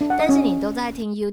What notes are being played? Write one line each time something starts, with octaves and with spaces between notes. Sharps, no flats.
D4
F#5
D#5
C#4